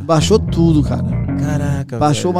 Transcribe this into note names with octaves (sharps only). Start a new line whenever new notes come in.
E2 E3 F3
G1 C2 F3
F1
A#1 D3
F1 C#3 C#4